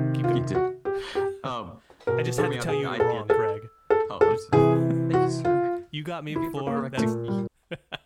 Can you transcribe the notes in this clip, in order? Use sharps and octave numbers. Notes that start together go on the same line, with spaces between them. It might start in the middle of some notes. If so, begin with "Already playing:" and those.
Already playing: C3 D#3
F4
F#4
G4
G4
B2 A#4
A4
G#4
A4
A4
A4
A4
C3 E3 G#4
F#4
F4
E4
A#3
A#2 A3
G3